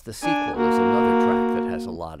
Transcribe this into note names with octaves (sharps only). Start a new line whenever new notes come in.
D4 G#5
A#3 F#4